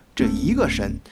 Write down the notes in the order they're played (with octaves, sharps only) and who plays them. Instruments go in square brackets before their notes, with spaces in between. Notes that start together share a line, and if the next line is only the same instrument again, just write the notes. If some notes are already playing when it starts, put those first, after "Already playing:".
[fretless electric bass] D1 A3 B3 C#4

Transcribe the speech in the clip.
这一个神，